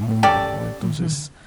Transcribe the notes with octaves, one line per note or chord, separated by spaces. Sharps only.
C#4 G4 A4 D5